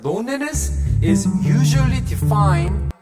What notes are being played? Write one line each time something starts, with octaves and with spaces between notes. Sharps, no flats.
C#2
G#1
G3
F#3
D3
B1
F1
D3
D#1
C#2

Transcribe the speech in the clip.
Loneliness is usually defined